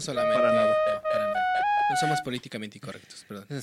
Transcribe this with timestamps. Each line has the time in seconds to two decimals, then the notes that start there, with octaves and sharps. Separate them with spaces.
0.17 D#5
1.04 D#5
1.35 F#5
1.63 G#5
1.92 F#5